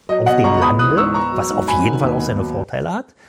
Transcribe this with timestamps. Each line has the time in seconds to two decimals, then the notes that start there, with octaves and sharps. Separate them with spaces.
0.09 F#3 D#5
0.26 B2 D#5 F#5
0.44 C#2 A#5 C#6
0.62 B3 B5 D#6
0.79 E3 D#6 F#6
0.97 G#2 C#6 E6
1.14 B3 A#5 C#6
1.32 F#3
1.51 G#2
1.68 F#3 G#5 B5
1.85 D#3
2.03 D#2
2.21 B3
2.39 F#3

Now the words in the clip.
auf dem Lande, was auf jeden Fall auch seine Vorteile hat.